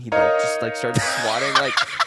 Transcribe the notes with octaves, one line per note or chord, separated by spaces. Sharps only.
D#4 A#4 C#5 D#5 F5 A#5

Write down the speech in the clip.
he'd like just like start swatting like